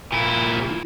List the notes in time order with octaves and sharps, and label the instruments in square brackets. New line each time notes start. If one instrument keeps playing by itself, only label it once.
[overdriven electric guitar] A#2 E4